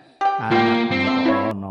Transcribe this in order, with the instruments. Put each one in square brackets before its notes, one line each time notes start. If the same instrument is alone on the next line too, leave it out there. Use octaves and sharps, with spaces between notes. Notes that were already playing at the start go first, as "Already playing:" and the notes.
[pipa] G4 G5
[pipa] G3 [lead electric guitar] A#3 [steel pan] F4 G5
[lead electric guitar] C4
[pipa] D3 E5
[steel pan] E4 C#5